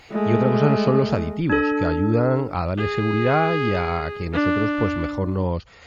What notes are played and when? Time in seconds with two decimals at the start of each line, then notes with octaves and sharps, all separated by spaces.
0.12 G#3 A3
1.50 D4 A4
2.78 G#4
4.33 D4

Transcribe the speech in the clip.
y otra cosa son los aditivos, que ayudan a darle seguridad y a que nosotros pues mejor nos,